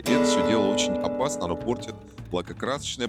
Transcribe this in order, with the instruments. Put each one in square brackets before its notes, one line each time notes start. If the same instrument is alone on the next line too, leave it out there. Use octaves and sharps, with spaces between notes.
[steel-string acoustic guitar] B2 G#3 D4 A4 B4